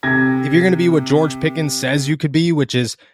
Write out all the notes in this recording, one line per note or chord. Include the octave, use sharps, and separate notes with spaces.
C3 G#6 A#6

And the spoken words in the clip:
if you're going to be what George Pickens says you could be, which is